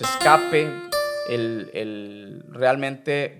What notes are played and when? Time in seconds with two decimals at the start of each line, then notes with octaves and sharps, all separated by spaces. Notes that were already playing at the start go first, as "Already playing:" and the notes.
0.04 C4
0.21 F4
0.92 D5